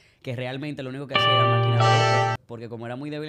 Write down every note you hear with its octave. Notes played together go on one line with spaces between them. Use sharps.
A#2 G4 D5 D6
G4 A4 D5 E5